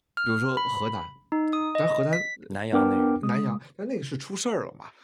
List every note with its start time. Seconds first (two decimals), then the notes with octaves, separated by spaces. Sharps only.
0.17 F6
0.57 B5
1.32 D#4
1.53 D#6
1.75 D#5
2.13 B6
2.73 B3 D4 A#4 G5 D6 F6
3.23 G#3 D#6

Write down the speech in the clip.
比如说河南，但河南南阳那个南阳，但那个是出事儿了嘛？